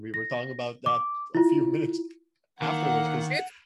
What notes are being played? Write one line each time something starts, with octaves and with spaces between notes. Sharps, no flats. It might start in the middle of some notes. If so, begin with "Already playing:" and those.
A#6
D6
E4 F4
D#3 A#3 F#5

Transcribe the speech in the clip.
We were talking about that a few minutes afterwards because